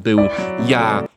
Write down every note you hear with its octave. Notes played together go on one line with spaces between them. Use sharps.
E4 D5
F#3
C3
A3